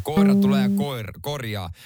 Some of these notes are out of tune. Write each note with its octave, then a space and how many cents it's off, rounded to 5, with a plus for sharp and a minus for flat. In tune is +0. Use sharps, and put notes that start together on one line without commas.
G3 +25